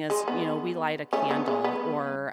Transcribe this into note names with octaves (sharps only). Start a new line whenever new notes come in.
G#3
B3
A3 C#4
B3
G#3
B3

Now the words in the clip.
is you know we light a candle or